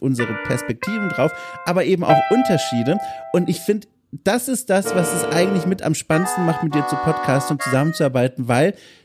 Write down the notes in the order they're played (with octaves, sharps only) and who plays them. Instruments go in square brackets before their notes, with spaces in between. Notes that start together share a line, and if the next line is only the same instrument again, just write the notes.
[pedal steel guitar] D4 A#4 B4 D5
C5 F5
[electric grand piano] E5 G5
[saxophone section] D#2 A2 D3 A#3
[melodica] G4 D#5
B3 G#4 A5
B3 D4 F#4
C#5 D#5 F5
D#5